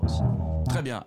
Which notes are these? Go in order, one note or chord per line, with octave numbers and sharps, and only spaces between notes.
D#2 A2 C#3
A#2 D#3 G3 A3
D#2
B2 E3